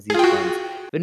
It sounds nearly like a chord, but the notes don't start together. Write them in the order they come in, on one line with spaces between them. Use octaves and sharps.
G#4 F4 G5 F#4